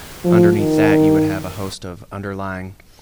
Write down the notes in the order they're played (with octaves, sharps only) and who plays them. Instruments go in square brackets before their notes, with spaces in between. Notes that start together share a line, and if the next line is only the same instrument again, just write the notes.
[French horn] F3
D#3